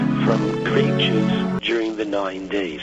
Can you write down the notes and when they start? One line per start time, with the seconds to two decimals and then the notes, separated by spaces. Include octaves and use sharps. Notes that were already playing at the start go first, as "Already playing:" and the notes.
Already playing: C#3 E3 G#3 B3
0.19 A4
0.63 C#3 F#3 A3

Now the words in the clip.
from grape juice during the nine days.